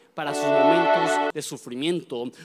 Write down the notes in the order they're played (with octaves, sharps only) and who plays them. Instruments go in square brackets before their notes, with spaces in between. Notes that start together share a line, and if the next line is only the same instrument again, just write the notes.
[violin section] D4 F#4 A4 E5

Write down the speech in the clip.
para sus momentos de sufrimiento.